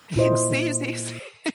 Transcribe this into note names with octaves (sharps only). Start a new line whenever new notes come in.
A#2 E4 C5 D#5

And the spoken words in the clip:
Sí, sí, sí.